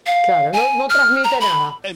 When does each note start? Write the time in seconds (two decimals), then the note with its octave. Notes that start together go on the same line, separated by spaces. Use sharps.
0.07 F5
0.53 G#5
0.89 F6
1.24 A#5
1.41 B5